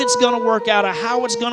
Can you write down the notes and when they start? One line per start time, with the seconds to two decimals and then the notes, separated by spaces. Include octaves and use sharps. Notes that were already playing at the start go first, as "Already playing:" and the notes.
Already playing: B4
0.57 A#4